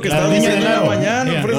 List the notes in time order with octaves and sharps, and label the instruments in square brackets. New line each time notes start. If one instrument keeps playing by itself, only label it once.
[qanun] D#3
C5
G4
D#5
C6
F#5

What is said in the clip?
que niña diciendo en la mañana,